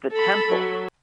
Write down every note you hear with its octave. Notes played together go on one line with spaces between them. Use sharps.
A4 B5
F#3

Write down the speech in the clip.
the temple,